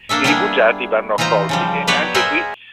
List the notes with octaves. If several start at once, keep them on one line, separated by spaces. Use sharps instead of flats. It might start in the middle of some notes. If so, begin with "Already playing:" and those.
A#3 D4 A4 E5
G3 A#3 B3 D4 E4 G#4
E3 D#4 F4 C5 A#5
C#3 F3 G3
F#3 B3 G4 B4 C#5 D5
G#4 A#4 C5 E5 F#5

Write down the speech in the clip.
i rifugiati vanno accolti e anche qui